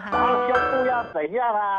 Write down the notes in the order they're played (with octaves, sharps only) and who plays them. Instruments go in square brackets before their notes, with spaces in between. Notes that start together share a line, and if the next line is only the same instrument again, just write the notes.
[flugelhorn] B3 [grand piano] D6 F#6
[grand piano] E6 G6